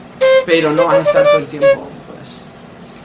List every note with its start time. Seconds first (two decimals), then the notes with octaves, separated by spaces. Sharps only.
0.21 C5
0.77 C5
0.91 C#5
1.05 D5
1.15 C#5
1.24 D5
1.62 C#5